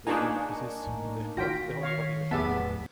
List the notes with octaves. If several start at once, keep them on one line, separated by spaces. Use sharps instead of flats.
A#3 D4 D#4 F4 G#4 B4 G#5 C#6
A2
D#3 F4 F#4 G5 A#6 B6
C#5 F5 C#6
D1 E2 B3 G4 G#4 E5 A5 B6